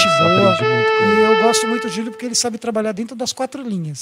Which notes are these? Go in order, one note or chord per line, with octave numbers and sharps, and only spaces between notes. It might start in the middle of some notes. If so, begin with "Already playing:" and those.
Already playing: E5
A4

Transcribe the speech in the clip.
Gente boa. Aprendi muito com E ele. eu gosto muito do Júlio porque ele sabe trabalhar dentro das quatro linhas.